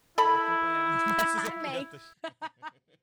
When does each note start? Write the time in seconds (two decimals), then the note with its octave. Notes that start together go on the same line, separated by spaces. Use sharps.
0.18 E4 A4 B5